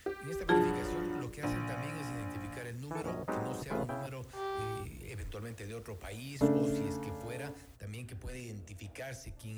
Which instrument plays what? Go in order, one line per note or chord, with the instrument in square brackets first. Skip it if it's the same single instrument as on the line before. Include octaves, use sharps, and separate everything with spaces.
[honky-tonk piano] G4
[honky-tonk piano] G2 F3 F#3 [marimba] F4 G#4 A5
[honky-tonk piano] A#1
[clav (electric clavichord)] E3 A4
A#1 F#2 C#4 D#5
F#3 G#3 B3 C4 D#4 G4
A1 A2 C#3 F4 B4
C#3 E4 G5
[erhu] G4
[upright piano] C#3 A3 D4